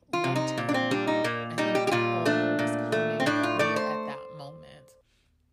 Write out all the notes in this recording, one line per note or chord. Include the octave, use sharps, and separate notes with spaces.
F4
C3
D#4
A#2
D4
C4
G3 D4
D#4
A#2 A#3
G3 D#4
G4
G4
A#2 F4
A3 D4
A#2
A3
C4
A2 D4
F4
A3 D5
C5